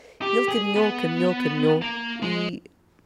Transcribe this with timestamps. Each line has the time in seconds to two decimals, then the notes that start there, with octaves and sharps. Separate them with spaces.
0.22 G4
0.49 G#4
0.76 B3
1.82 A#3
2.22 G#3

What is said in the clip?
E ele caminhou, caminhou, caminhou e